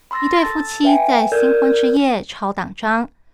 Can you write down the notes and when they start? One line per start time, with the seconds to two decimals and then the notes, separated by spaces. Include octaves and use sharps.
0.11 B5 C6 E6 A6 A#6
0.43 A4 A5 E6 A6
0.84 B4 E5 G5 G#5
1.32 A4 A#4 D5 E6 G6 G#6